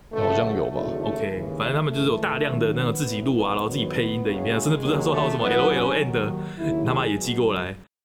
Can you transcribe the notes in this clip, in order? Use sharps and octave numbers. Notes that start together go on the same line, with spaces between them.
C#2 B2 F#3 A3
A3
F#1 E2 D#3 F#3 A3
A3
D#2 C#3 E3
G#1 F#2 E3 A3
G#1 F#2 D#3 F#3
B3
B1 A2 E3
B3
G#1 F#2 D#3 F#3 B3
F#1 F#2 C#3 F#3
G#3
D#2 D#3 F#3
A3
A1 A2 F#3 B3
C#4
D#2 D#3 F#3
D#2 C#3 F#3 E4
G#4
C#2 B2 F#3